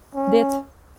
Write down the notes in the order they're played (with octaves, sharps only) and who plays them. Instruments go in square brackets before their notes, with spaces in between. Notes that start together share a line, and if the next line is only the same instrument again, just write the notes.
[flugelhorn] C#4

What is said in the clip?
dit